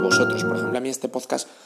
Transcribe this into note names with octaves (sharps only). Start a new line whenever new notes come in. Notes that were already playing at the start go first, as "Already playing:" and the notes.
Already playing: F#3 A#3 F6
A2 F6
F#3 A#3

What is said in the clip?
vosotros. Por ejemplo, a mí este podcast